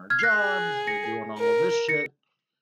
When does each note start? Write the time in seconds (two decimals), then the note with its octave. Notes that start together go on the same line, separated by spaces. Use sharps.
0.10 F6 G#6
0.19 C7
0.23 F#6 A#6
0.36 G#4
0.87 A#6 C#7
1.38 A#4
1.89 A#6 C#7